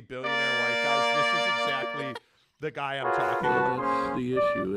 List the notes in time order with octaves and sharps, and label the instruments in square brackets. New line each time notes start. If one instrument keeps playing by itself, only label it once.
[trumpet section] A#3 D5
F4 F#4 G#4 A#4 B4 C#5
F#4 B4 A5
A#3 C#4 G#4 C5 C6
D5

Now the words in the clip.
billionaire white guys, this is exactly the guy I'm talking Well, about. that's the issue,